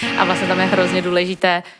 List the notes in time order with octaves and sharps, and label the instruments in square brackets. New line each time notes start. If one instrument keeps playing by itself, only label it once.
[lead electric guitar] A#3 C#4